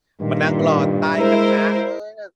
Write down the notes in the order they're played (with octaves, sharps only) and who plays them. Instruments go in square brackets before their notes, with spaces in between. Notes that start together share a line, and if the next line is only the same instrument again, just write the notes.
[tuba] G2 [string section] A#2 [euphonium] D#3
[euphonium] G#3 [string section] E4 A#4 C5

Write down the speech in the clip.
มานั่งรอใต้คณะเออ